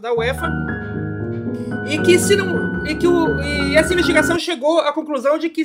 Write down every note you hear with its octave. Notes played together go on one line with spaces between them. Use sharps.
D#2 F#5
F#6
D#3 F#3 A#3 F6
G#2 G#6
D#3 G#3
A#2
G#3 B3
G#2 F#6
F#3 A#3 F#6
F#2 F#6
F#6
F3 B3
F#6
C#2 F#6
F#6
C#3 G#3 C#4
F#6
D#2 F#6
F#6
C#3 F#3 C#4
F6
C#2 F#6
F#6
B2 G#3 C#4 F6
F#6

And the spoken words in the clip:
da UEFA. E que se não e que o, e essa investigação chegou à conclusão de que